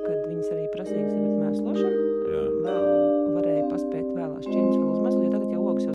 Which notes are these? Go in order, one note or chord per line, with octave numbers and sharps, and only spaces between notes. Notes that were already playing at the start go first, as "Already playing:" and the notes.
Already playing: D#4 G#4 D#5
G#3 D4 G4 A#4 D5
D#4 G4 A#4
D4 G4 D5 F5
C4 G4 D5
G#3 C4 F4 C5 D#5